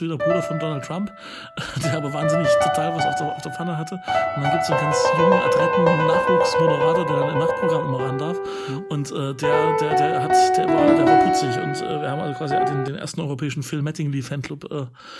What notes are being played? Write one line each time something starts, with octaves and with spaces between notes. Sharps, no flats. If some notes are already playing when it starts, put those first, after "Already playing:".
D5
E5
E5
D5
E5
D5
F#5
F#5
F#5
E5
F#5
E5
C5
B4
C5
B4
C5
B4
C5
B4
C5
B4
C5
B4
C5
B4
C5
B4
C5
B4
C5
B4
C5
B4
G4
B4
A4
F#4
F#4
E4
D4
E4
F#4
F#4
G4